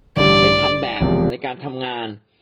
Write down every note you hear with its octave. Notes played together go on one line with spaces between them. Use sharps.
A1 G2 D3 G3 D5
E1 E2 C3 F3